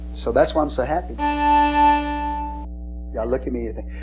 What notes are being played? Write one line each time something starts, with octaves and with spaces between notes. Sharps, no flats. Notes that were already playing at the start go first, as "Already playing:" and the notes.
D4 A5